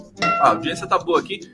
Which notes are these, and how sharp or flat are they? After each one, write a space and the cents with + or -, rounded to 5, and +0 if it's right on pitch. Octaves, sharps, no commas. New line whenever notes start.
F5 -45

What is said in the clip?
a audiência tá boa aqui.